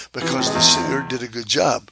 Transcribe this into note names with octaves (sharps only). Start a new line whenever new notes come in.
E3
C3
A2
G#3
E2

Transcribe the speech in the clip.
Because the singer did a good job.